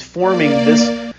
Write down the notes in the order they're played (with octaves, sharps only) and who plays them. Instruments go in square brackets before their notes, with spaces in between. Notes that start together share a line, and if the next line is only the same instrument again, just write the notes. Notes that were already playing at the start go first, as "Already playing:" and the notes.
[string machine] A#3 D5